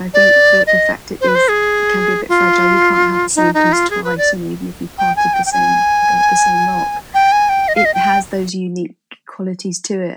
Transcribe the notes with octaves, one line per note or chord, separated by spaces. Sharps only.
D5
D#5
C5
B4
C5
G#4
F4
D#4
D#4
F4
G#4
B4
D5
G5
G#5
G5
G5
G#5
G5
G#5
G5
D#5
F5
D#5
G5